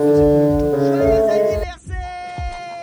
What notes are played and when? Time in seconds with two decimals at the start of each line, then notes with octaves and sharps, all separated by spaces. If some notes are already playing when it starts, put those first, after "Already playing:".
Already playing: D3
0.72 C#3
1.01 A3
1.28 G#3